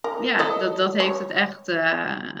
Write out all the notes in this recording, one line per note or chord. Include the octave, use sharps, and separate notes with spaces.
A#4
E4 A4 D#5
C#5